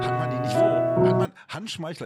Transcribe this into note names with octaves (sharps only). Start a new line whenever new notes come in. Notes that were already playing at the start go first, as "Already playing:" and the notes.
Already playing: B2 F#4 F#5
E4 E5
B2 F#3